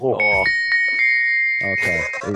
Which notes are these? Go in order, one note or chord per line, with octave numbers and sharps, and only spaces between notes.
C#7
A#6
A#6
C7
D#7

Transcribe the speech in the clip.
Oh, Oh, okay